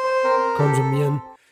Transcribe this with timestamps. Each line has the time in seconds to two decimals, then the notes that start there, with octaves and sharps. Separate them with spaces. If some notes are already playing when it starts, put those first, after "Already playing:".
Already playing: C5
0.24 C4 A#4
0.58 G4 A4
0.92 C4